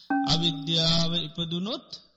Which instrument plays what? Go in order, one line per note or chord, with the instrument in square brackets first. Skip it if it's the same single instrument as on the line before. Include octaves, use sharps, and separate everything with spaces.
[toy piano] C#4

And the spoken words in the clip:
අවිද්‍යාව ඉපදුනොත්